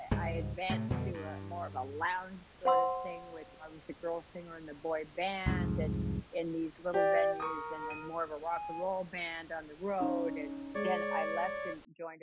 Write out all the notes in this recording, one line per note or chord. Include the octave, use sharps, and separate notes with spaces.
C#2 G#2 G3 G#3
A2 C3 A3
F2 B2 D3 G3
G2
C5 F#5 C6 E6
C2 F2 G#2
G4 D5
A#4 C#6 D#6
D#7
G#5
C#4 D#4
G#3 C#5 D5